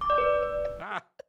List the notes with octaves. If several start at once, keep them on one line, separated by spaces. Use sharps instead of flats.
D6
D5
B4